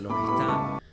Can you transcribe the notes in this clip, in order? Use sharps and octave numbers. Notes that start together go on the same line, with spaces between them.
A2 B5 D6
C#6
G3 B3 B5 D6
C#2 A5 C#6